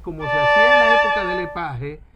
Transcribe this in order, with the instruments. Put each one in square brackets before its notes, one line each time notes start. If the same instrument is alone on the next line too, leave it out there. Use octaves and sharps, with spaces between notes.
[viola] D5 A5